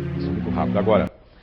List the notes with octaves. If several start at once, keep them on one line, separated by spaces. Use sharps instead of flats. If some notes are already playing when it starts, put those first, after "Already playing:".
Already playing: E2 C#3 F3
A2 F#3 B3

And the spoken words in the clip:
Isso muito rápido. Agora,